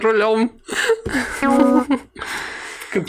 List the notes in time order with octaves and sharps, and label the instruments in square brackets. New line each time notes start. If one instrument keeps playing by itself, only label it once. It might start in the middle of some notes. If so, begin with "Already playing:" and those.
[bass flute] B3 [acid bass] C#4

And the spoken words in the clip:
рулем. Как